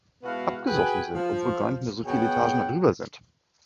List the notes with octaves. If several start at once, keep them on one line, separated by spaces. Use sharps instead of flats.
B2 G#3 B3 E4 F#4 F5
F#4 G#4 B4 G5 G#5
F3
B2 G#4 C#5 F#5 G5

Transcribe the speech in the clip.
abgesoffen sind, obwohl gar nicht mehr so viele Etagen darüber sind.